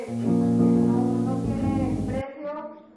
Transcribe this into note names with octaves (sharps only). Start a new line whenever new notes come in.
A#2
F3 A#3 C#4
A#2
F3 A#3 C#4
A#2
F3 A#3 C#4
A#2
F3 A#3 C#4
A1
G2 D#3 G#3 C4
A1
D#3 G#3 C4